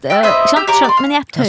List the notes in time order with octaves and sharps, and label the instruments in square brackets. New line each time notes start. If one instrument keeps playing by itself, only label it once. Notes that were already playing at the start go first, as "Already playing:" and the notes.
[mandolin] G5 E6 F#6
B4 C5 D#5 E5
G4 E6 G6
G4 C#5 A#5 D6
D5 C6
F5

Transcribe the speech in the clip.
eh, Men jeg tør ikke.